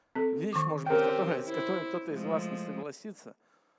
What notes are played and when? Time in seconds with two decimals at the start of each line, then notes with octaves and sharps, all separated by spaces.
0.15 C4 A4
0.53 D#3 C#6 D6
0.86 C4 C#4 G4 A#4 G5
1.45 E4 C5
2.10 F3 G#3 A3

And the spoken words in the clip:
вещь, может быть, которая, с которой кто-то из вас не согласится,